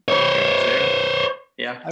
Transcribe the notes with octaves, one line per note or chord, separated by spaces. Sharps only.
C5 C#5